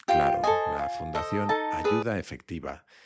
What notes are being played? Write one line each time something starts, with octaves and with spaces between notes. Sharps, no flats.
F4 G4 G5
G#4 A4 C5 D#5 G#5
F4
A4 C5 D#5
D#4 A4 A5
G#4 B4 D5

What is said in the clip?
claro, la Fundación Ayuda Efectiva,